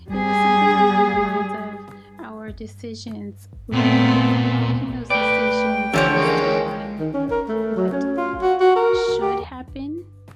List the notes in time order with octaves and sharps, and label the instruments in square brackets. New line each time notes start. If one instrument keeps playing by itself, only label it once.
[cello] G3 G#4
[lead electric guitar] A#2 [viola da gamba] A3 B3 C4
[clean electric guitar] A3 D5 [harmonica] B4 [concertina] G5
[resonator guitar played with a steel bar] D3 F3 C#5 [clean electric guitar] E3 [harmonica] C#4 G4
[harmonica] G#3 A#3 C#4
[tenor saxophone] D#3
C#4
A#4
A3
F#3
C#4
F4
F#4
F#4
A#4
G4